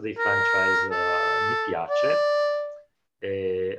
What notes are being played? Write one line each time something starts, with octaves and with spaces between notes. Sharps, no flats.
A#4
A4
D5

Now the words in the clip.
dei franchise uh, mi piace. E